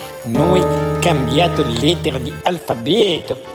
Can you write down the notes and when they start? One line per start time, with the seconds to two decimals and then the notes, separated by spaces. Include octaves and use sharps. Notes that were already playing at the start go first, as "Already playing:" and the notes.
0.35 E2 D3 D#3 A3 D#4 G#4 A4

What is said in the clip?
Noi cambiato lettera di alfabeto.